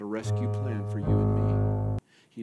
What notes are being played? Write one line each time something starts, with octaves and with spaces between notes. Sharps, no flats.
G#2
G#1